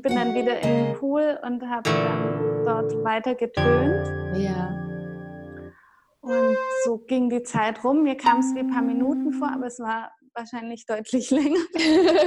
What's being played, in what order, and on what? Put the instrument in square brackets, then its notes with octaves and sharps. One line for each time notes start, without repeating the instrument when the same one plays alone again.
[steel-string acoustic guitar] F#4 F#5
C#3 G#3 A#3 D#5
[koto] A#2 D3 E3 A3
[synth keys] F2 D3 F3 G4 D5 G#6
[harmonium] C5
[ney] C4 [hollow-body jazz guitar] A#5